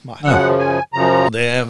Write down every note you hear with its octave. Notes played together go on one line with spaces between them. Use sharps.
F#2 C#3 F3 F#5
G#5
F#2 C#3 F3 A#5